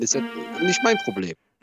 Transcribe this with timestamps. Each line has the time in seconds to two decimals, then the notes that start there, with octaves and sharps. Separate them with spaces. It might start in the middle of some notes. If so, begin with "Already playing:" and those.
0.14 A#3
0.55 G5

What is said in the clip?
Das ist ja nicht mein Problem.